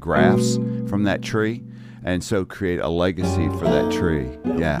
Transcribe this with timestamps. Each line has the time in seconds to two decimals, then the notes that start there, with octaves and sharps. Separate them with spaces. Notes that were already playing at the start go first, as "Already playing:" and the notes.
0.14 B2 G3 A3 C4 F#4
3.21 F#2 G3 C#4 F4 G5
3.65 A#3 D#4 A4 E5
4.44 B3 G#4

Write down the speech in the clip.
grafts from that tree and so create a legacy for that tree. Oh, that would yeah,